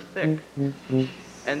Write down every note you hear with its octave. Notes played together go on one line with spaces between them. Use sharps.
D#3
C#3
C3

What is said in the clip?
thick. And